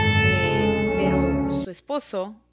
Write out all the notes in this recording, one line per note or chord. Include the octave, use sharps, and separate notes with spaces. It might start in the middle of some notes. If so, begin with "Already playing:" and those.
Already playing: G#1 F#2 D3 A4
F1 F2 C#3 G#3
D2 C#3 F#3 C#4